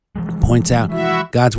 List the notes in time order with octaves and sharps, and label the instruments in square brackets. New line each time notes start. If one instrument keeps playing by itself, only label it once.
[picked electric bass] E3 F3 G#3
[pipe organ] E4 F#4 E5